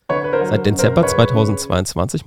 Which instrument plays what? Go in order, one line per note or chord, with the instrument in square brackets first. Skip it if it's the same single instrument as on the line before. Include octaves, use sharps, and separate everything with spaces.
[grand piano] D3 B4 C#5
B4
A#4 C5
F#3
F#2
A#4 C5
C#3 B4 C#5
C#3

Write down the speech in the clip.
Seit Dezember 2022